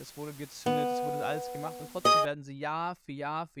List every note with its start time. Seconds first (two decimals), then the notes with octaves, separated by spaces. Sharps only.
0.66 B3
2.05 G#4 D#5 D#6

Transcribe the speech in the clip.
Es wurde gezündet, es wurde alles gemacht und trotzdem werden sie Jahr für Jahr für